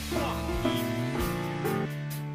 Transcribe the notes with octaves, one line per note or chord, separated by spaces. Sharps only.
F4
A#2 F3 E4
F4
B2 E4
A#2 F3
A2 F3 G4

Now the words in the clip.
话题，